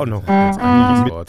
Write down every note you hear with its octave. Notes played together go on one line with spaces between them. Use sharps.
G3
B3